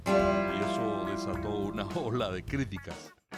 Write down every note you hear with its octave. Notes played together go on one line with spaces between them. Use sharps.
F3 G3 E4 F4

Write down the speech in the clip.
Y eso desató una ola de críticas.